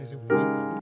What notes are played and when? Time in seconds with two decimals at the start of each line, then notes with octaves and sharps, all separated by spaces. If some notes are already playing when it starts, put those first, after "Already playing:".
Already playing: A#2
0.30 C#3 G#3 D#4 G4 A#4